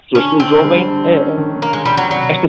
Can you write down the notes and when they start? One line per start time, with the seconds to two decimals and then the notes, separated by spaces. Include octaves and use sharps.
0.15 D3 C#4
0.40 D3 C4
0.64 G3
0.88 D3
1.13 C#4
1.37 D#3
1.61 D#3 A#3
1.73 G#3
1.85 D#3 G3
1.97 F#3
2.10 C3 F#3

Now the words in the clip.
pessoas que nos ouvem eh, eh, esta